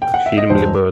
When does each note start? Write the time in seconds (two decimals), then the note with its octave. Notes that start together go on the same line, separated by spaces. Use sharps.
0.02 G5
0.14 F#5
0.26 E5
0.37 D#5
0.50 E1 C5